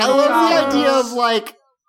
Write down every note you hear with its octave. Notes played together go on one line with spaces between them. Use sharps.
C#4
E4
C#4
B3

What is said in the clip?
I love dollars. the idea of like,